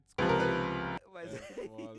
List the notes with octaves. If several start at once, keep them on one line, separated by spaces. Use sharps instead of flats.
C#2 C3 F3 B4
A#4
B4